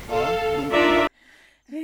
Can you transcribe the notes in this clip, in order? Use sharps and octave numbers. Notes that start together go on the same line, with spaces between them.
A4 F5
D4 D#4 F4 A#4 D5 E5